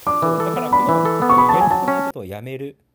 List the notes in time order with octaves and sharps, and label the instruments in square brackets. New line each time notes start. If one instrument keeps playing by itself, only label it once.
[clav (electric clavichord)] D4 [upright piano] D6
[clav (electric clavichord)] E3
A4
B3
[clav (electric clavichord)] D4 [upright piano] B5
[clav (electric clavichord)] E3
A4
B3
[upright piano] C#6
[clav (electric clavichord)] G#4 [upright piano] B5
[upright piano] A5
[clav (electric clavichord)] F#3
[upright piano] G#5
[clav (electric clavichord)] F#3 [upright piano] A5
[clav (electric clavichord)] C#4